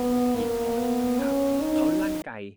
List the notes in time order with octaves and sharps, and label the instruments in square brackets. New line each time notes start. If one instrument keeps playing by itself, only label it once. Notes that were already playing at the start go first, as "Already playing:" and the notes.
Already playing: [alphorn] B3
A#3
B3
C#4
D#4